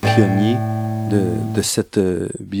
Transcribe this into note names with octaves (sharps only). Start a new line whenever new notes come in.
A2 D5 G5